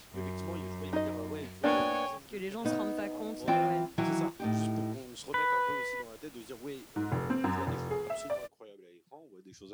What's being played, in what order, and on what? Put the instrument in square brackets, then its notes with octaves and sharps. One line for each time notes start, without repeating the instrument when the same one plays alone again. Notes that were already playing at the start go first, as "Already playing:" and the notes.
[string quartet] F#2
[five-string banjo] D#4 D#5
[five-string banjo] A#3 B3 D4 [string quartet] C#5 G5 G#5
[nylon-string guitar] B3 D#4
E3 C4 F4 G5
D#3 E3 F#3 E4
A2 D#4 G4
[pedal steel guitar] B4
[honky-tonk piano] G#2
F1
C4
F#2
F1
G#4
E5
D5